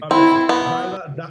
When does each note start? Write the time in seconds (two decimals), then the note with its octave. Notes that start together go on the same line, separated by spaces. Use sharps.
0.11 C4 E4
0.49 B3